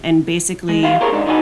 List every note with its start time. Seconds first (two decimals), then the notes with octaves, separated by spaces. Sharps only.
0.69 G#3
0.83 E4 G4 F5
1.01 G4 G#4 A#4 C#5
1.13 G#2 D4 D#4
1.26 D#3 D#4 F#4 C5 G#5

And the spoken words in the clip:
And basically,